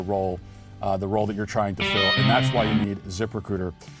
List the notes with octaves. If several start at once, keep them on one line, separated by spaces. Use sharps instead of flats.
G3
D#5
C3
D2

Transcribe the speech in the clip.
role, uh, the role that you're trying to fill. And that's why you need ZipRecruiter.